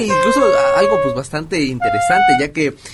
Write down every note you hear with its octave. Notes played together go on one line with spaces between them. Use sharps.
C5
C#5
F5
F#5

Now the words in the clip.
incluso algo pues bastante interesante, ya que